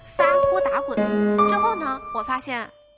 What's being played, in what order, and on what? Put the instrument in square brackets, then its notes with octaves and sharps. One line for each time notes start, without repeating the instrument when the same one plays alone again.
[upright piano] C#5
G#3
D6